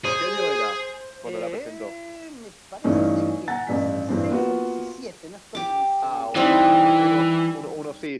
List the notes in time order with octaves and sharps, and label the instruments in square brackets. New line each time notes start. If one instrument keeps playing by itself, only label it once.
[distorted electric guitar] G#4 [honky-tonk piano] C5
[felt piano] G2 E3 A3 C#4 D#4
F#5 G#5 A#5 A6
A1 G2 B6
G2 E3 C4 D4
A#3 B3 F4 F#4
[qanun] G4 D6
[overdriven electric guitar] E3 [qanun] G3 C4 D#4